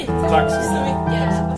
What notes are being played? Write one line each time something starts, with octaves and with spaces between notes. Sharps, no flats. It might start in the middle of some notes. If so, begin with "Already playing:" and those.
E2 A4
G3 E5
F5
E2
G5
G3 A#5
E2 A5
E3 G5
G3 A5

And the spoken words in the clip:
tack, Tack så mycket. så mycket. Vad